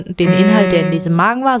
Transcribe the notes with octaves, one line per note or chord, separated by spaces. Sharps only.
F#3